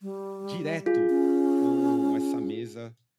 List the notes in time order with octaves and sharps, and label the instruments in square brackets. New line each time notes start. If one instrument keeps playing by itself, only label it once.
[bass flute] G3
[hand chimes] F4 G#4
[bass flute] C#4